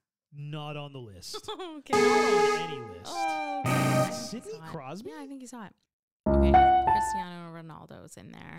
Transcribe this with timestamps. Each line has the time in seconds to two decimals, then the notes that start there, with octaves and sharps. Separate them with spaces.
1.93 B3 G#4 A4
3.15 G5
3.66 C3 F#3 D4 D#5 G5
6.26 C#2
6.54 F#5
6.87 A5